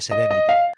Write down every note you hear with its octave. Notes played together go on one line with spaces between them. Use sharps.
D#5
D#5
F5